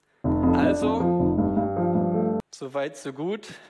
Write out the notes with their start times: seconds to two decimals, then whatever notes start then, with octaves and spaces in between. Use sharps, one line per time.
0.24 F1
0.43 F2
0.62 D4
0.82 F2
1.00 F3
1.19 F1
1.38 G2
1.57 G2
1.76 F3
1.95 G2
2.14 A3